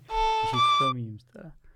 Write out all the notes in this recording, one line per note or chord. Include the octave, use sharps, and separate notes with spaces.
A4
D6